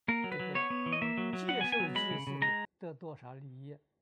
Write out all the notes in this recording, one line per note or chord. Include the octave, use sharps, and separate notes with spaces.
A#3 A#4
F#3
B4
F#3
B3 C#5
B3
E3
D#5
A#3 E5
F#3
F#3
B3 F#5
G#5
B3
G#5
F#3
G#3 B5
C#3
C#3
G#3 A#5